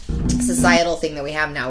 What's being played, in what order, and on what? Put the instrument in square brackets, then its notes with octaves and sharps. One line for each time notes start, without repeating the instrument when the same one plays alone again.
[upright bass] A#3
A#3
B3
B3